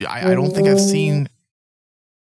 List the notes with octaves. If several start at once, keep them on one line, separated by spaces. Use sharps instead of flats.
F#3
G3